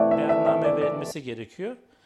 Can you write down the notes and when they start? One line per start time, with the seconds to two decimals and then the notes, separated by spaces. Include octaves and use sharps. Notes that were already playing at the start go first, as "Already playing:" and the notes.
Already playing: C3 E3 A3 D5
0.11 E5
0.29 E5
0.46 E5
0.64 D5
0.81 D5